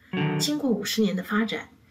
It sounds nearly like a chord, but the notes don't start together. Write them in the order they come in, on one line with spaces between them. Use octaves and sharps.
F#3 D3 D#3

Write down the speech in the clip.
经过五十年的发展，